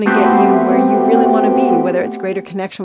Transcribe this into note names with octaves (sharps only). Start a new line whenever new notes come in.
A3 B3 C4 F#4 G4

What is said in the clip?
to get you where you really want to be, whether it's greater connection